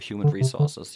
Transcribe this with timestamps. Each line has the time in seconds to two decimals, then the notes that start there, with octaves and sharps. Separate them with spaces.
0.24 D3
0.41 C3
0.59 D3